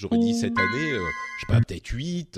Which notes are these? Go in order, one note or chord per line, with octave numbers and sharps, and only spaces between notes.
A#3
C6 F#6 G#6 B6 C7
G2 A#2